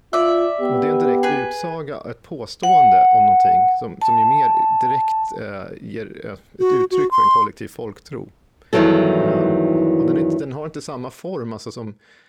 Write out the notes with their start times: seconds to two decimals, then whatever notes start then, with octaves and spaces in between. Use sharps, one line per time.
0.13 F4 D5 E5
0.60 B3 G4
1.23 G#4 B4
2.63 F#5
4.02 A5
6.60 F#4
6.91 F#4
7.11 C6
8.73 E2 G2 D#3 E3 F#3 A4